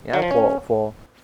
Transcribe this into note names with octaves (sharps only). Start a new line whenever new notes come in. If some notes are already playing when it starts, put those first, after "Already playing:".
F#3
F3
C#4